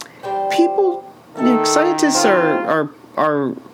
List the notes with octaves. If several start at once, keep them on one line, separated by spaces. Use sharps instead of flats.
G3 C5 G5
D#3 A3 A4
A2 C4 F4